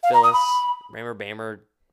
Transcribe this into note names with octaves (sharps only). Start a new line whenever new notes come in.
F5
A#5
D#6
B5